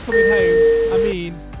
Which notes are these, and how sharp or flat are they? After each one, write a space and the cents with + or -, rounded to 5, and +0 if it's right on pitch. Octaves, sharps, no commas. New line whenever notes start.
A#4 -30